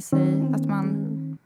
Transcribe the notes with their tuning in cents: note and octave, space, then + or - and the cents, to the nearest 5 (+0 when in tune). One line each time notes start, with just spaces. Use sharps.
D#3 +0 C4 +45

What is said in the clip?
sig i. Att, man,